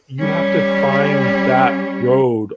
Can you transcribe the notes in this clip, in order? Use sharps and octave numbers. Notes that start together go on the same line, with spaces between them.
G3 C#4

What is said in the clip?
you have to find that road